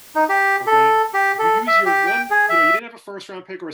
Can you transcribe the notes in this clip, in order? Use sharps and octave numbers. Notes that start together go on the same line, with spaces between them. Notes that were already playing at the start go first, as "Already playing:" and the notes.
D#4
G4
A4
G4
A4
E5
G4
G5
G#4
E5